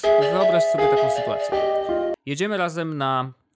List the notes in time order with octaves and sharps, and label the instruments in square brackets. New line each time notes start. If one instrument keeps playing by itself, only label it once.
[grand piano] G#4 [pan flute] E5
[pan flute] D5
E5
[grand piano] G#4 [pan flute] F5
[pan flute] E5
D5
D5
[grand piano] G4 [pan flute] D#5
[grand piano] F4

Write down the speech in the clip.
wyobraź sobie taką sytuację. Jedziemy razem na